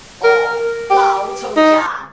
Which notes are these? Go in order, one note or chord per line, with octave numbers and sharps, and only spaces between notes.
A#4
G4
D#4